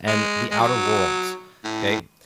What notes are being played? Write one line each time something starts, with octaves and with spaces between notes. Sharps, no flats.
G#3
G#3
F#3
A2